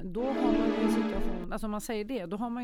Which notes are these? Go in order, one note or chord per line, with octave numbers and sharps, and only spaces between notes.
A3 A#3 D4 E4 G#4